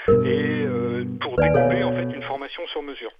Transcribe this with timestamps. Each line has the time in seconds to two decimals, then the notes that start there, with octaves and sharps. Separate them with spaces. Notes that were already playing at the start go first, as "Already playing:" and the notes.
0.08 G2 B2 A#4
1.38 D#2 B4 D5 G#5
1.54 B2 A4 C#5 F5